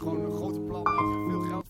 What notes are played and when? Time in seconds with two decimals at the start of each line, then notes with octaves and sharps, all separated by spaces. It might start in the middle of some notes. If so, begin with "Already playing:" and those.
Already playing: G#2 E3 G#3
0.13 G#3
0.42 G#2
0.70 G#2
0.86 D6
0.98 G#2 C6
1.26 F3